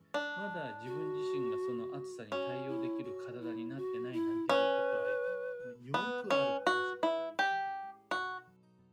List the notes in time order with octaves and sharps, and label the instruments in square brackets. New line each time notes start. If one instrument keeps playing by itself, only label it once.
[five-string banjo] D4
[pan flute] F#4
[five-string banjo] C#4 [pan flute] F#4
[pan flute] E4
F#4
E4
F#4
E4
[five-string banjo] C#4 [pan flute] B4
[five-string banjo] B3 [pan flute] B4
[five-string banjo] C#4
F#4
E4
G4
F#4